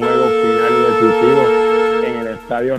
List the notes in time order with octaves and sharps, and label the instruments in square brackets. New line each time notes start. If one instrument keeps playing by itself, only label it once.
[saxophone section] A#3 A4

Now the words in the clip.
juego final y decisivo en el estadio